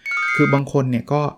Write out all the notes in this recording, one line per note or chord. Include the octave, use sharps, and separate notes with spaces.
C#7
F6
D#6
G6
C7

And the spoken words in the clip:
คือบางคนเนี่ยก็